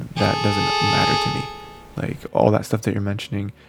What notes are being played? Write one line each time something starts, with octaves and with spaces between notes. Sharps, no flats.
G#4 A4